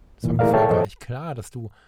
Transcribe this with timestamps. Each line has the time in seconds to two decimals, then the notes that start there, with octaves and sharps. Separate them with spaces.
0.23 D#2 A#2 E3
0.39 A3 E4 G#4 A#4 D5 F5
0.53 G#4 A4 C#5 E5 G5 A5
0.70 F2 A#2 F3 A4 C5 D#5